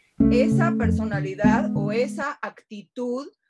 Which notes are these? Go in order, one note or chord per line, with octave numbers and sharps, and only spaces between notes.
C#2 A3 C#4
C#3
F2
D3
D2 G#3 B3
D3